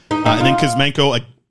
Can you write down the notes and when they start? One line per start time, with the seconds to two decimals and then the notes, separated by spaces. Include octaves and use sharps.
0.11 D#4
0.26 D#4
0.41 F4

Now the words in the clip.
Uh, and then Kuzmenko,